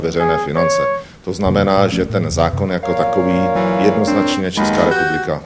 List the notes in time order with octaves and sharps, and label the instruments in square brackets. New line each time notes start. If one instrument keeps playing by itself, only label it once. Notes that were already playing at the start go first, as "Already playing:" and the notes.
[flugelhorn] G#4
C#5
[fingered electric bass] F2 B2 D3 A#3
A2
E1 F3 A3 C#4
A2
E2 C#3
F#2 C3
[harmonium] A#2 A#4 C#5 [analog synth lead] F5
[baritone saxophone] E3 [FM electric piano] F#3
[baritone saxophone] C4 [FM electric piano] D4
[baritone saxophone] D#2 [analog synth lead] G#3 [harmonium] B3 [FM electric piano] B5
[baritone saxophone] F#4 [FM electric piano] G4 [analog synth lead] G6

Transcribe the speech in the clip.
veřejné finance. To znamená, že ten zákon jako takový jednoznačně Česká republika